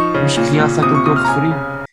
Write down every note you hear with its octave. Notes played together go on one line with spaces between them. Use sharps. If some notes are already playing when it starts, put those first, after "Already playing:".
Already playing: F3 D#4 C#6
C#3
A#2
A#2
C3 D#6
C#6
C3 D#6
F6
A#5
C#3 G#5
C#3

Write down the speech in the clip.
mas que realça aquilo que eu referi.